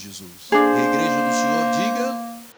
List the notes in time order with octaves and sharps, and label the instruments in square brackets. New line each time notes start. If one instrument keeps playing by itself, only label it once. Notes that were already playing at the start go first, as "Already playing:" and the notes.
[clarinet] A#3 [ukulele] D4 G#4 [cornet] C5